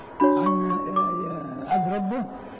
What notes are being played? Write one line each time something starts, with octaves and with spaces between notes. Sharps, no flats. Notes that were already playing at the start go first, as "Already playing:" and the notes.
D4 F#4 C#5 B5
C#6
C#6
D6
F#5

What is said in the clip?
عن عبد ربه